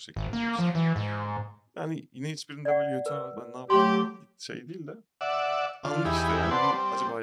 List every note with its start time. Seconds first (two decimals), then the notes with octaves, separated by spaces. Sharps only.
0.16 G#1
0.33 A#3
0.59 F3
0.75 E3
0.96 G#2
2.65 D5 F#5
3.06 A#4 B4
3.70 F#3 A3 G4 C6
5.21 D5 E5 F#5
5.85 D3 F4
6.05 E2 D#4 E4 G4 G#4 B5
6.51 B4 C5 D5 F#5 A5 C6
6.73 G3 C4